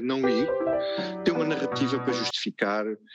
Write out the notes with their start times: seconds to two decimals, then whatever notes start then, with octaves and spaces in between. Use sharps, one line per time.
0.23 G4 B4
0.39 B4
0.48 C5
0.60 E4
0.67 E5
0.72 D5
0.98 F#3
1.35 B3
1.72 B2
2.09 B3